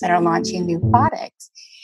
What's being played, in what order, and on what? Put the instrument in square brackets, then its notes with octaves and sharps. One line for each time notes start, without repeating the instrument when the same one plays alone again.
[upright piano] A3
A3
F#3
F#3
A2